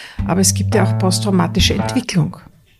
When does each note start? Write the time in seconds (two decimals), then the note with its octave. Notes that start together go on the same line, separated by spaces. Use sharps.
0.19 G2
0.72 A2
1.59 F2
1.70 G2
1.79 A2